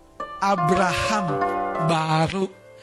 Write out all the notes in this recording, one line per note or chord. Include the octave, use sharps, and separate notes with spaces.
D5
F4
C#5
C#5
G2
F4
E5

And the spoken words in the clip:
Abraham baru